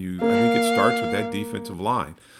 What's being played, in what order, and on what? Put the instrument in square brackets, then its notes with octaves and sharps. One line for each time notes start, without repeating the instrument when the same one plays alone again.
[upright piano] A#3 [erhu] F5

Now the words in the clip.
You, I think it starts with that defensive line,